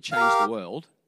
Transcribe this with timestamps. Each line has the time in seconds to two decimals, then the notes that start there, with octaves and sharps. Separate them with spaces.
0.12 F5
0.16 A#4
0.21 G4